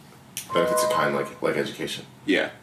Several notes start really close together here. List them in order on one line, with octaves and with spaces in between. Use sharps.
C6 D#5 B4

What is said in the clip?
benefits in kind, like like education, Yeah.